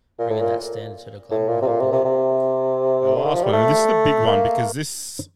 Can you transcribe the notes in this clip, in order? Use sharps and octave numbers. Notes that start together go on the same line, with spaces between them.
A#2
A2
A#2
A2
A#2
C3
A#2
C3
C3
C3
D3
D#3
F3
G3
A3
A#3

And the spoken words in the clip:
bringing that standard to the club will help a lot. The last one, and this is the big one because this.